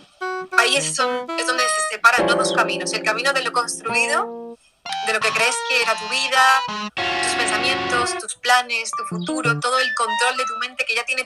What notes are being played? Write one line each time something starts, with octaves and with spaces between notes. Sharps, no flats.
F#4
F#4
D#3
B3
E4
D#5
E3 F3 G3 C#4
A#3
F5 G5
D#2 A2
A#4
F5 A5
B4 B5
G#3
F2 C#4 F4 F#4
D6
F3
D#4
D3
A6
A#5
E6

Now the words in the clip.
ahí es, donde se separan ¿no? dos caminos. El camino de lo construido, de lo que crees que era tu vida, tus pensamientos, tus planes, tu futuro, todo el control de tu mente que ya tiene